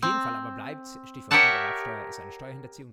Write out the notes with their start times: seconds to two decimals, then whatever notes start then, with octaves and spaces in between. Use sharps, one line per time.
0.02 C4
1.31 G4 A#4 C#5 E5 F#5 A5